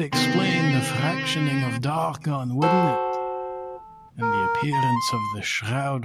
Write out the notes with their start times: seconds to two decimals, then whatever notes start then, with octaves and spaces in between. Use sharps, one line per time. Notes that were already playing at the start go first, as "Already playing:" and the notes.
0.13 C3 D#3 B3 C4
2.62 F#4 A4 C5
4.21 A#4
4.73 A#5
4.96 C6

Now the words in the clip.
explain the fractioning of Darkon, wouldn't it? And the appearance of the shroud